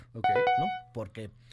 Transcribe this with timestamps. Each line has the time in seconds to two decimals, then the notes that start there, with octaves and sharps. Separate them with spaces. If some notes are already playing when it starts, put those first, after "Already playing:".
0.24 F#5
0.36 B4
0.47 F#5